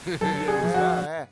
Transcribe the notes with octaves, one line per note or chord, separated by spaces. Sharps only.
F#3 A4
G#4
F3
F#4